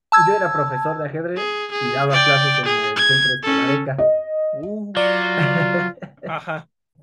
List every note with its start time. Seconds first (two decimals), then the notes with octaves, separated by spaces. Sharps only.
0.12 A5 E6 G#6
1.36 G#4
1.72 G#4
2.11 D5 G5
2.65 G#4
2.96 G#6
3.43 C#4 A4
3.98 D#5
4.97 F#3 F4 D5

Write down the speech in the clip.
Yo era profesor de ajedrez y daba clases en el centro escolar ECA. Uh, ajá.